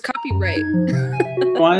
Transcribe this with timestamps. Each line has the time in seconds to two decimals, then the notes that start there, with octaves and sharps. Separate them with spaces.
0.16 A#5
0.31 F#2
0.45 G#6
0.56 D#4
0.74 F3
0.92 C3
1.13 G#5
1.25 E5
1.37 F#4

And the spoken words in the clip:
copyright. Want